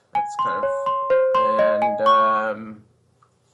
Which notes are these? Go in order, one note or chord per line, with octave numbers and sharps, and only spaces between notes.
G#5
C6
C#5
C6
C5
C6
D#5
G#5
C#6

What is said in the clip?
That's kind of and um,